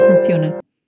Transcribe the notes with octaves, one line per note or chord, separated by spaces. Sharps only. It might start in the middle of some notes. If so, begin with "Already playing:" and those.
Already playing: A#2 G3 C5
C5